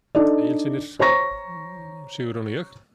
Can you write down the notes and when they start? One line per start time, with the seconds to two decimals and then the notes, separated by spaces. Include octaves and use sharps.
0.15 D4 D#4 A4 D5
0.99 C5 C#5 A#5 C#6 A#6